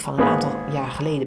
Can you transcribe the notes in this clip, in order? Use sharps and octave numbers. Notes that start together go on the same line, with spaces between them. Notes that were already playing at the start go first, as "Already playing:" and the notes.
G#1 A#3 B3 G#4 B5